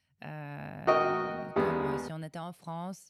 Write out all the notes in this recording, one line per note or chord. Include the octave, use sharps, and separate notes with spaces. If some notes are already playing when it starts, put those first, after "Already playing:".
F#4 A#4 D#5 G5 C#6
D#2 G3 G#3 B3